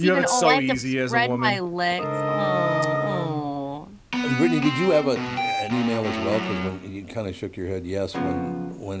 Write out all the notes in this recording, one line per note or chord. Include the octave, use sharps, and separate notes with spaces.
C5
C#7
G#2 C#3 D4 A4 A#4 C5 D#5 D#6
B3
C4
B2
G5
A#2
A2
F#2
F#2 C#3 F3 B3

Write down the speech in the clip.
You have even it oh, so I have easy to as a spread my legs. Oh, oh. And Brittany, did you have a, an email as well? Because when you kind of shook your head, yes, when when